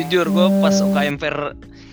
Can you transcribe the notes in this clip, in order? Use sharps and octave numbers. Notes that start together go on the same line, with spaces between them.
G3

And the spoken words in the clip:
Jujur gue pas UKM Fair